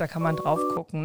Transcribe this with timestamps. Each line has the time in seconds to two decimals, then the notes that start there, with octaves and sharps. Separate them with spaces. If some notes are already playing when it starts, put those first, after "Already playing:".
0.20 F#4 B4 D5 C#6
0.38 C#6
0.55 D4 F#4 B4 D5 D6